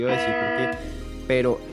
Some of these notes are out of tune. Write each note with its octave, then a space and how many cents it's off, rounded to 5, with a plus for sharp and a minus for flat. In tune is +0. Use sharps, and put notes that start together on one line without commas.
B3 -40 E4 +0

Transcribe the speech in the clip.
iba a decir porque, pero